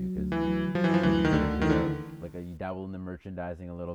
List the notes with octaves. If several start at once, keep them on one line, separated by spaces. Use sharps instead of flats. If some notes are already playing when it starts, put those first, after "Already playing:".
Already playing: F#3
D2
E3
F#3
F3 F#3
E3
F3
D2 E3
D#3
D2 D3
D#3 E3
D3